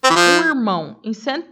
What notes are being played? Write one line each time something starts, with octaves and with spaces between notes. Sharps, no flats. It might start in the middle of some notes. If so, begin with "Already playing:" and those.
C4
E3
F3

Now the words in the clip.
um irmão em St.